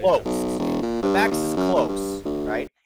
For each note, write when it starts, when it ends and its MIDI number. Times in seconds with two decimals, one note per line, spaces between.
0.25 0.59 35
0.59 0.81 28
0.82 0.99 46
1.03 1.30 43
1.31 1.54 39
1.57 1.75 42
1.75 1.87 39
1.88 2.17 43
2.25 2.62 38